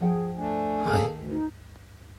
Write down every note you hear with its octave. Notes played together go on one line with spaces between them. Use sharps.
F3 G#4 F#5 G5
A3 D4 G#5
D#3 A#3 G#4 A4
D2
D#4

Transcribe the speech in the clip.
はい。